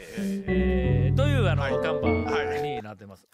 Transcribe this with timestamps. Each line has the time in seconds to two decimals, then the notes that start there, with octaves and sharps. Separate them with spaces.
0.17 G3
0.48 C2 F#3 F#4 B6
0.83 A1 G2 C#3 G3
1.70 B3 A4 C5 D5
2.03 F2 A#3 D#4 A4 C#7
2.26 A4 F#5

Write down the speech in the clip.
ええーという、あの、はい看板はいになってます。